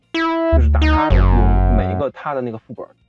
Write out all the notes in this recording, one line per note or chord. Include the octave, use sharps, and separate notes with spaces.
E4
D2
D#4
G1 F#2